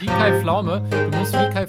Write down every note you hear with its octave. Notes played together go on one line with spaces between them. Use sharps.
G#2 C3 F3
G#2
G#2
D#3 G#3
D#3 G#3
G#3 C4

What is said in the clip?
wie Kai Pflaume, du musst wie Kai